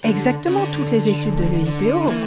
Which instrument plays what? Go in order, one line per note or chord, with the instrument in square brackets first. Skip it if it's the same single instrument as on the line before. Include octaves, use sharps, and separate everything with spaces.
[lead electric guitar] D3
C#3
D3
D3
E3